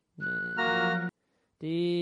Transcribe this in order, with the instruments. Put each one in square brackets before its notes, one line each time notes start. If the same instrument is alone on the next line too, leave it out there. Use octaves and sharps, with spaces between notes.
[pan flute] F#6
[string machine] F3 F#3 [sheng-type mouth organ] A#3 F#4 F6 [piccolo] A#5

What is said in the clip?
Di